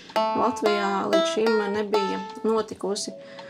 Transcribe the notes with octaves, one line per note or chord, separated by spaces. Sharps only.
A3
F4
E4
A#4
A4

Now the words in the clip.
Latvijā līdz šim nebija notikusi.